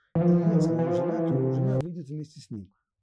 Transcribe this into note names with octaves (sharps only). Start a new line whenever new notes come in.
E3
F3
E3
D#3
E3
E3
F3
E3
C3